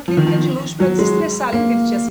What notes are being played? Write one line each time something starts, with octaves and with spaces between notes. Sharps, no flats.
F3
D#3
F3
F#3
G#3
A#3